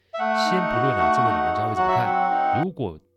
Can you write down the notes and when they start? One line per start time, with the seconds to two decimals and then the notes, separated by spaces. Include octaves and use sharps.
0.14 E5
0.19 A3 F#5
0.46 D#4
0.72 F#4
0.98 A3
1.25 D#4
1.51 F#4
1.76 F#3 F#5
1.88 E5
1.98 F#5
2.03 C4
2.30 D#4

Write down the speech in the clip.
先不论啊，这位老人家会怎么看？如果